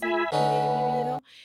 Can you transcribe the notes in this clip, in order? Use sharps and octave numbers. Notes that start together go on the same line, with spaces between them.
F4 E5 G#5 B5
D3 C#4 D#4 B4 F#5